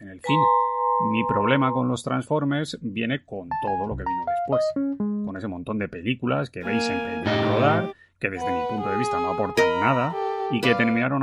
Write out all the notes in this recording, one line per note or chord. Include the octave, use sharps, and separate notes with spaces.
B4 G#5 A#5 C6
A5
G#5
C2
A#5
F5
D#5
C#4
G#3
A#3 G#5
A2 D#4 G4
B4 F#5
G#4
A#4 D#5 A#5 B5
G4 A4
B4 D5 F5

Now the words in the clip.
en el cine. Mi problema con los Transformers viene con todo lo que vino después, con ese montón de películas que veis empeñó en rodar, que desde mi punto de vista no aportan nada, y que terminaron